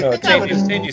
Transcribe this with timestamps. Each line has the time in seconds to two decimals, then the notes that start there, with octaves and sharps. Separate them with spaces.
0.23 E2 G#2 A3 C4
0.37 F#4 G#4 B4 D5
0.49 C#3 G3 C#4 F4 G#4 B4
0.71 G#2 E3 G3 F4 A4 A5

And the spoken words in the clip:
no, think changey, I would have. changey